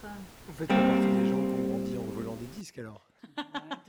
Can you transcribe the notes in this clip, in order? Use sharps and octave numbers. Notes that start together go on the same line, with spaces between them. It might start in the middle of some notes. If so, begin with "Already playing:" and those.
G3 A#3 C4